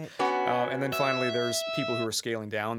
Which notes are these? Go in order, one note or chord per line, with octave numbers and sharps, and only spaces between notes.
B3 C#4 F#4
E5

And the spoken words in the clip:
Right. part. Uh, and then finally, there's people who are scaling down.